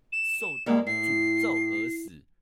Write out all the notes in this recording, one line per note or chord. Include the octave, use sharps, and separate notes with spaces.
E7
G3 G#3 A#3
A2 C7